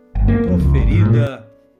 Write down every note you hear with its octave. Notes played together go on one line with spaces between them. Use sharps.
G1
A#3
F2
C#2
G1
G#2
A#2